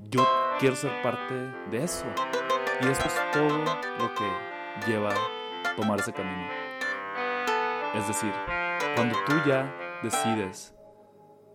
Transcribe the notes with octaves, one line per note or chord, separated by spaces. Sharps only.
B2 C5 E5
D4
B3
G4
F2
E3
C3 C5
B4
B3 C5
D5
F3 D5 F5
E5 G5
D4 D5 F5
D5 F5
B3 C5 E5
C5 E5
G4 D5
C5
F3 C5
D4
B3 D5
D5
A4 C5
F2
D5 F5
F3 E5 G5
D5 F5
D3
C4
G2 D5
B3
E3 A4
D4
G2
F3
D3 B4
B4
G2 C5
D5 F5
F2
F3
D3 E5 G5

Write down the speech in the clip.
yo quiero ser parte de eso. Y eso es todo lo que lleva tomar ese camino. Es decir, cuando tú ya decides